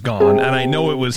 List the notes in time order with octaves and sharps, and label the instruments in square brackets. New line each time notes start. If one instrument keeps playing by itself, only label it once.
[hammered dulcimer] C3 [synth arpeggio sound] G#4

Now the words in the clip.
gone, and I know it was